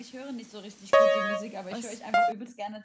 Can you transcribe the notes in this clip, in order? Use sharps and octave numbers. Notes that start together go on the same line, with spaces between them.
C#5 D#5
F5